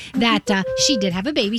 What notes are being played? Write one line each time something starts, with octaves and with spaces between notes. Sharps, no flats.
C4
D4
B4
C5